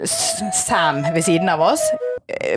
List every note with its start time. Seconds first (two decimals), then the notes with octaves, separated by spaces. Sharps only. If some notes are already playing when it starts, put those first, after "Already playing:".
0.11 E5
0.20 F#5
0.28 E5
0.40 F#5
0.67 E5
0.95 E5
1.17 E5
1.37 F#5
1.59 E5
1.78 D#5
2.00 B4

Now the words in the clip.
Sam ved siden av oss eh,